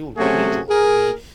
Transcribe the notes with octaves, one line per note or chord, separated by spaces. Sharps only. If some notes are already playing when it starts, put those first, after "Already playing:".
C3 F#3 A3 C#4 F#4 G#4
G#4 A#4